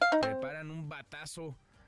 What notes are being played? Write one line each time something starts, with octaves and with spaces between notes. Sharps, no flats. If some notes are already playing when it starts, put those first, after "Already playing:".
F5
D#4
C4